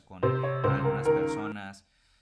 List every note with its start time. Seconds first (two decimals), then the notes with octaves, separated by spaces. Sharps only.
0.23 C3 C5
0.43 C#5
0.64 C#2 C5
0.84 A#4
1.05 D#3 A#4